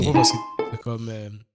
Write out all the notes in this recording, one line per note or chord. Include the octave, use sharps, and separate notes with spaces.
D#4 E4 G#5 A5
C6
A4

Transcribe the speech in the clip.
drôle parce que c'est comme euh,